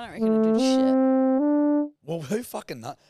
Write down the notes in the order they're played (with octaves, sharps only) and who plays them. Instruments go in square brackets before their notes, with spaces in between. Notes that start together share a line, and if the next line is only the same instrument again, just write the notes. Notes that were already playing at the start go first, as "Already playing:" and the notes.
[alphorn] A3
C4
D4